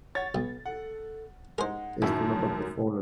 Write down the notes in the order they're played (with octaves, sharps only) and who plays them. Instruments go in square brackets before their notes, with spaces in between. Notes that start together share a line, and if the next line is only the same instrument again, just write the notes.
[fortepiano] C#5 [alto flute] F#5 [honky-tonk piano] A6
[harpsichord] B1 [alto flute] B3
[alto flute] A4 [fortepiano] F#5
[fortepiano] G#3 D#4 [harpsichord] A#4 C5 [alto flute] F#5
[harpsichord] A1 [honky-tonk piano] F#2 D#3 F#3 [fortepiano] C#4 E4 [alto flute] A5